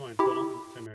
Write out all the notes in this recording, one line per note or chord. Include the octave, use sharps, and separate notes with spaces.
E4 G4